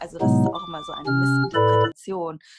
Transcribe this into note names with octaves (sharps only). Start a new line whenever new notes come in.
A2 C3 F#3 G#3 B3 D#4
D6
C3 C#4 F6
A2 A4 B4 D5 B5